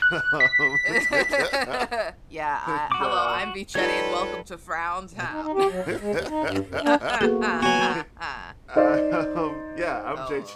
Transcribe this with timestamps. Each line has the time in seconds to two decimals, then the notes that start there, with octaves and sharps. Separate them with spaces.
0.02 F#6
0.40 B6
2.92 F#4 D6
3.75 G3 D#4 F4 A4 B4 C#5
5.13 B2
5.30 D#4
5.42 D#4
5.54 G4
5.69 F#3
5.82 A2
6.00 G#3
6.12 D#2
6.28 D#4
6.43 G2
6.67 F#2
6.83 D4
7.21 A#3 B3 F#4 G#4 A4 B4
7.62 F#3 B3 F#4 G#5
8.76 D#4 C5 D5